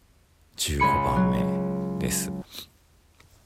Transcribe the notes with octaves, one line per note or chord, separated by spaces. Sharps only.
C#2 G#4 B5 C#7
F#3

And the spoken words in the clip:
15番目 です。